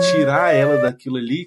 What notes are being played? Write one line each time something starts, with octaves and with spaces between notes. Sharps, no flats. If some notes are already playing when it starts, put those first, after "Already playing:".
Already playing: C#5
C#5
D5
D#5
D5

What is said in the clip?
tirar ela daquilo ali.